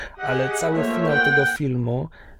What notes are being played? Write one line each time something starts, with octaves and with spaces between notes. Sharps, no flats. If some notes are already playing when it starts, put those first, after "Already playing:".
G4 G#4 D#5 F#5
F3 A3 A#3 C#5 E5
F#5 G5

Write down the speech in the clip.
ale cały finał tego filmu,